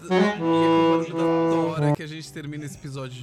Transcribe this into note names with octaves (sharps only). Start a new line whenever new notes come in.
F#3
G#3
E3
E3
D3